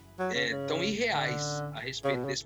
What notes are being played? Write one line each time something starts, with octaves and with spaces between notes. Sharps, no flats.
F#3
C#3
C#3
D3
C#3
B2
C#3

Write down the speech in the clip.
é, tão irreais a respeito desse